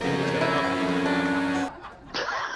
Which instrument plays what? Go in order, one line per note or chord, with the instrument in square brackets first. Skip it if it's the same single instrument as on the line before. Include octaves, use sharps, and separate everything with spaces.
[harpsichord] F2 C#3 B3 [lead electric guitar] C#4 A#4
[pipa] E4
[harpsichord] C5
F2
[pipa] D4
[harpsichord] B4 C#5 F#5